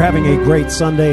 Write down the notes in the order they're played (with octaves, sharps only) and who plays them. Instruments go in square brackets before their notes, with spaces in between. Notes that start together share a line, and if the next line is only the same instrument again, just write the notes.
[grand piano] D4
F#3
F#4